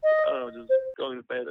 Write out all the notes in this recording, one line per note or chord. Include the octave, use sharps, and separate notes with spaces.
D#5
C5